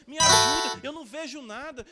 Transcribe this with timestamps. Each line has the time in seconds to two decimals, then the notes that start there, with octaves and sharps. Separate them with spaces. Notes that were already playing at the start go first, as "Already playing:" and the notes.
0.20 B5
0.23 G5
0.26 E5
0.29 F#4
0.32 A4